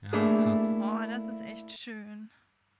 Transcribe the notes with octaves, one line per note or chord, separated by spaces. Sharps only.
A3 A#3 D4 E4 G#4 A4